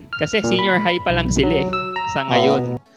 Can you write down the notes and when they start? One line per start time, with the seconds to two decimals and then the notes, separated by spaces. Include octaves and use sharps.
0.13 F6
0.44 A#2
0.59 B5
1.10 B1
1.43 F#3
1.73 E6
1.96 A#5
2.36 B3
2.59 B2